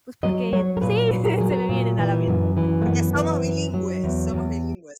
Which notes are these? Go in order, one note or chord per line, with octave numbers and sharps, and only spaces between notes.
F#3 D#5
F#3 C#5
A#4
A#2 B4
F#3 B4
A#4
F#3 G#4
A#4
A#2
E3
F#2
E3
A#3
F#2 B3
E3
F#2
F#3
E2
E2